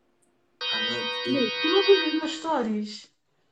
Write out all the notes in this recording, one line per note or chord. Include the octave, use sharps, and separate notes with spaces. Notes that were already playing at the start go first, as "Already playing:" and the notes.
B4 A#5 C#6 D#6 G6